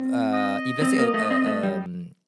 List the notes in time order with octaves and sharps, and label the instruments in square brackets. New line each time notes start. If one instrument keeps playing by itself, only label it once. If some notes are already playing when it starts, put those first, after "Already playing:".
Already playing: [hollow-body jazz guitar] C4
[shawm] D#5
[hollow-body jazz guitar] C4
A#3
A3
C4
A3
G3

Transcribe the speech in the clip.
uh, if let's say uh, um,